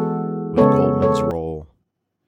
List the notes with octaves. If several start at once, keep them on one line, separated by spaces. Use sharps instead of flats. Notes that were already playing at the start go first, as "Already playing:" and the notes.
Already playing: E3 G#3 B3 F#4 A4
C#3 G#3 B3 A4 C#5
A4 C#5